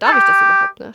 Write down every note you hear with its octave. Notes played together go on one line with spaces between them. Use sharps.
A4
G4